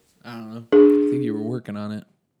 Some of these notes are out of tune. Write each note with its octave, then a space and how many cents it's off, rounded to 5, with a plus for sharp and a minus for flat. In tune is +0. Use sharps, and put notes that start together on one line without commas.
D4 +0 G#4 +0